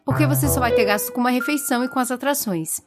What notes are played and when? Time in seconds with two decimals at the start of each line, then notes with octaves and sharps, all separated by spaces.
0.10 C3
0.44 E2
0.70 B4
1.40 F6